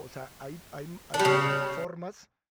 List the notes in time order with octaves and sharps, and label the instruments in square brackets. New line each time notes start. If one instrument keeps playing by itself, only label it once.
[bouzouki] D4
G3
C#3